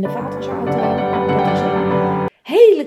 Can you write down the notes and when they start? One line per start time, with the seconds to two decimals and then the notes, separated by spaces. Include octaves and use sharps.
0.05 D3 B4 D5
0.21 G1
0.37 G3
0.51 F#2
0.67 D3 D5 F#5
0.78 G5
0.83 G1 D5 F#5
0.98 G3 D5 F#5
1.13 F#2 B4 D5
1.29 D3 F#5
1.39 G5
1.44 G1 D5 F#5
1.59 G3
1.76 F#2
1.91 D3 B4 D5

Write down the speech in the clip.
de vaatwasser uit te ruimen. Nou, dat was ik. Hele